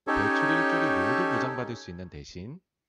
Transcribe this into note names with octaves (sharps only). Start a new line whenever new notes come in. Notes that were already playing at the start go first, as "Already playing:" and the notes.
C#4 D#4 G4 A4 C#5